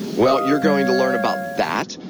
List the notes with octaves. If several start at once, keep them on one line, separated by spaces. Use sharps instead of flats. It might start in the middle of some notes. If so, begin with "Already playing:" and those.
G4 B4 D#5 F5 D#6
G3 C#5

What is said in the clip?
Well, you're going to learn about that.